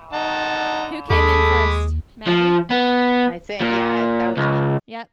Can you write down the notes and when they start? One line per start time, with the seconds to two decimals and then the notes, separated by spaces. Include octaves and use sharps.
0.13 D#4 F#5 A5
1.10 D#2 G#3 A4 B5 D6 D#6
2.27 F3
2.70 B3
3.61 A#2
4.37 C#2